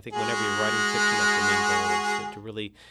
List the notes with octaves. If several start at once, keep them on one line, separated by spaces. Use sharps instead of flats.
G#3 F#4 G#4